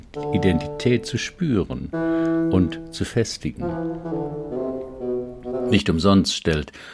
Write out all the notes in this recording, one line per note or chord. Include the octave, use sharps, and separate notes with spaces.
D3
E3
F3
E3
E3
D3
B2
C3
B2
B2
C3
B2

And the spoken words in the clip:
Identität zu spüren und zu festigen. Nicht umsonst stellt